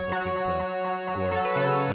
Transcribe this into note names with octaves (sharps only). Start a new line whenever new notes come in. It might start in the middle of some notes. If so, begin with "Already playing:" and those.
Already playing: F#3 C#5
F#3 F#4
F#3
F#3
F#3
F#3
F#3 A4
B4
C#3 A4